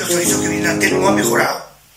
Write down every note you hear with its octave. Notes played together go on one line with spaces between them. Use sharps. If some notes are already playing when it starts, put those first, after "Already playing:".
Already playing: A#2 F#3 C#4
F3
F2 G#2 C#3 G#3
F#2 C#3 G#3 D#4 F#4
G#2
A#2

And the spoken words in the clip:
los servicios que vienen Antel no ha mejorado.